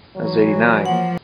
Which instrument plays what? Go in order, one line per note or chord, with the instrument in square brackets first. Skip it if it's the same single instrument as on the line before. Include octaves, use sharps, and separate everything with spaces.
[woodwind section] E3 [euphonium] F#3
[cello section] F3 A#3 [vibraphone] F#5